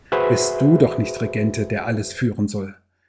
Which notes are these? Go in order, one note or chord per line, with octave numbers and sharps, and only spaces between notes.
F#4 G#4 B4 C5 E5